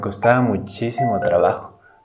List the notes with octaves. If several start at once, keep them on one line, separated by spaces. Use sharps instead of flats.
G#5
F5
C5
A#4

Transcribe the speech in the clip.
costaba muchísimo trabajo.